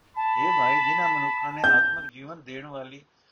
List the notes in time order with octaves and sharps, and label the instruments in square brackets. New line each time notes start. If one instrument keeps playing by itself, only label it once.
[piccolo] A5 [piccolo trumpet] B5
[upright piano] G6